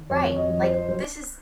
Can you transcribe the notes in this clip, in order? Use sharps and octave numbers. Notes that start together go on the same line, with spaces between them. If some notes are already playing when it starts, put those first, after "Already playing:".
Already playing: D#3
F2 C#5
D#5
F3
C5
F#3 C5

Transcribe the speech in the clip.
Right. Like this is